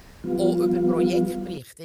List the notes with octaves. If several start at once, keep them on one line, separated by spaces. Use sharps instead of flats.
F3 G3 B3 F4